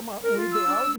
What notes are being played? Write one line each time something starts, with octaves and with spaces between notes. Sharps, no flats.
A#4
F4
E6
D4